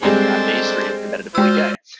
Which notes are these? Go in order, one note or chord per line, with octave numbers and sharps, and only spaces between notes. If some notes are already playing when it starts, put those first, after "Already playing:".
G3 G#3 C4 D4 A4 C5
G#3 F4 C5 E6